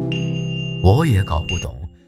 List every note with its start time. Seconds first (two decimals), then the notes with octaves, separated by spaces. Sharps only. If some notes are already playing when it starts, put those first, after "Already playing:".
Already playing: C2 C3 E3
0.12 F7
1.49 F7